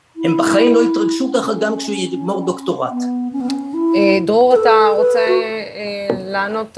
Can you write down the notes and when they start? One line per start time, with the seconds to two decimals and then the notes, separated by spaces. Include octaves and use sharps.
0.16 E4
1.27 C#4
2.91 B3
3.33 C#4
3.41 B3
3.49 C#4
3.74 E4
4.51 B4
4.56 A4
4.97 B4
5.28 F#4